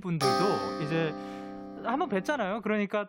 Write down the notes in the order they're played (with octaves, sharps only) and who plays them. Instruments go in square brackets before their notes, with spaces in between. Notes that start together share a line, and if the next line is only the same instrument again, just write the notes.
[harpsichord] G2 C3 G4 C#6 D#6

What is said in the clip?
분들도 이제, 한번 뵀잖아요. 그러니까